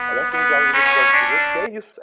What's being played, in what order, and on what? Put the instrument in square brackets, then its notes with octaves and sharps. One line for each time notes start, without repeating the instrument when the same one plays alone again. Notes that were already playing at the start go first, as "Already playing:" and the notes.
Already playing: [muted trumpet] B3
B3
C#4
D4